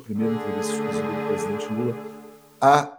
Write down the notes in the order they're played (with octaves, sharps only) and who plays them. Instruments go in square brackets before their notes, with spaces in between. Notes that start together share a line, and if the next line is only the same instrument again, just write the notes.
[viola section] D3 A3 G#4